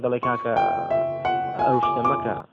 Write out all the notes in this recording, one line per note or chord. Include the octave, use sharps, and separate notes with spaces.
C#6
G5
E5
F#5
G#5
D6
D6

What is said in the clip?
دەڵێ کاکە ئەو شتە